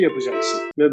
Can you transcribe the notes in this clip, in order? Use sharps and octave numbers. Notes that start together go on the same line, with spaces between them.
G4
F4 A4 E5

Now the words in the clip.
yapacaksın, ne